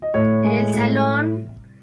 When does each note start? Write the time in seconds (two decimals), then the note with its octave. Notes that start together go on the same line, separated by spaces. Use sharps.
0.02 D#5
0.14 A2 C#5
0.44 G#3
0.74 A2